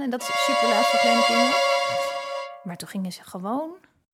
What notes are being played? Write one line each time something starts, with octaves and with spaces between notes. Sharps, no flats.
C#5 D5 F5 B5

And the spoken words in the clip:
En dat is super laat voor kleine kinderen. Maar toen gingen ze gewoon